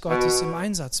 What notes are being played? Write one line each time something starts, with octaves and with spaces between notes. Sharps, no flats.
B2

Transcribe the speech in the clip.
Gottes im Einsatz